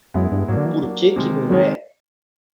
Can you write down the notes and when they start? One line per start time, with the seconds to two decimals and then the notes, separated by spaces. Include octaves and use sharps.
0.14 F#2 G#3 B3 E4
0.32 G2
0.48 G#2 F#3 A#3 D4
0.57 D3
0.66 E3
0.82 F#3 A#3 D4
1.16 C3 D#3 G#3
1.50 C3 D#3 F#3 G#3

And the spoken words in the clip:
Por que, que não é